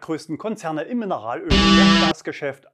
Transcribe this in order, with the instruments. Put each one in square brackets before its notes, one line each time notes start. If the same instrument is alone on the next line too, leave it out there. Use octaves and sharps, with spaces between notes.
[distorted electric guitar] E3 [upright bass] G3